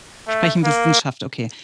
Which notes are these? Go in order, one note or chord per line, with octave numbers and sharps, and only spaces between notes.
A3
A#3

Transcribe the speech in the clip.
Sprechenwissenschaft, okay.